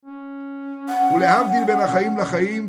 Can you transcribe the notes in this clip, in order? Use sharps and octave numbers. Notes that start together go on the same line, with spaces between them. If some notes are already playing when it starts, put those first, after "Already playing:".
C#4
F#5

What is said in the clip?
ולהבדיל בין החיים לחיים,